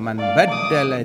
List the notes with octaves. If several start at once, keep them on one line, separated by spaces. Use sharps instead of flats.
D5 F5
D6 D#6